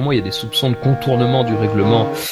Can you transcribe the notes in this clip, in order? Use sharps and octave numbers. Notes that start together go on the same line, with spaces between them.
D#3
D#3
A#3
D#3
D#3
C#3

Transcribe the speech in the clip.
mois, il y a des soupçons de contournement du règlement